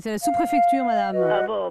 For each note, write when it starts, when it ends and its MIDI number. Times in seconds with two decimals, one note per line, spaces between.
0.23 1.11 77
1.12 1.44 66
1.12 1.44 71
1.12 1.44 75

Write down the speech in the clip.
c'est la sous-préfecture, madame. Ah bon,